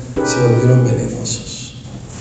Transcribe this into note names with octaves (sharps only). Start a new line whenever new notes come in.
C#4 D#4 G4 G#4 A#4 B4